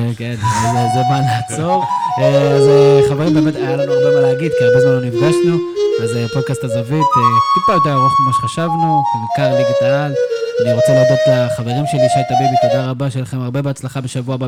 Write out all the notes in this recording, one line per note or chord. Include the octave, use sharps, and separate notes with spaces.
B5
A#5
F5
F#5
G#5
A#5
B5
A#5
F#5
D#5
C#5
A#4
G#4
D#4
D#4
F#4
B4
C#5
B4
A#4
B4
F4
G#4
A#4
A#4
C#5
B5
D#6
C#6
C#6
C#6
G#5
G#5
G#5
A#5
F5
D#5
C#5
B4
A#4
A#4
B4
D#5
D#5
F#5
F5
D#5
F5
F5
F#5
F5
F5
D#5
C#5